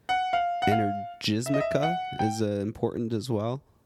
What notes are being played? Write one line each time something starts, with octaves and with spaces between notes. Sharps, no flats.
F#5
F5
F#5
F5
E5
D#5
E5
F#5
G5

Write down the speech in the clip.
energismica is uh, important as well.